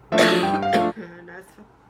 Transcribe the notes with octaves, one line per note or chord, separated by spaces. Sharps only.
F3 A3 D4 E5
G2 G5
F5
F3 A3 D4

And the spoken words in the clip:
أنا آسفة.